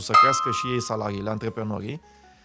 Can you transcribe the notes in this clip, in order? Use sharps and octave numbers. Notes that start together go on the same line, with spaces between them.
C6 D#6 E6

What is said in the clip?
să crească și ei salariile, antreprenorii,